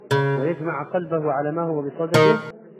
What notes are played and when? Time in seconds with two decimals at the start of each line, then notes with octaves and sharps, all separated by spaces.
0.11 C#3
2.14 D#3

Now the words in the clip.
ويجمع قلبه على ما هو بصدده.